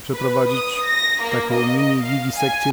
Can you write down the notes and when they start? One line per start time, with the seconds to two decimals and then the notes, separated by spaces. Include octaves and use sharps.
0.13 B4
0.51 D#6
0.86 A#6
1.22 A#3
1.54 D#5
2.02 F5
2.37 G#5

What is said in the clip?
przeprowadzić taką mini wiwisekcję